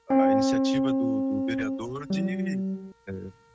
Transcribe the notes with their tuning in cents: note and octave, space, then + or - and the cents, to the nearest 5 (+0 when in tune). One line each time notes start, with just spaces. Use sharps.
C4 +40
G3 -40